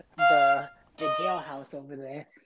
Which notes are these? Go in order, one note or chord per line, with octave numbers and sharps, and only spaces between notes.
F5
D#5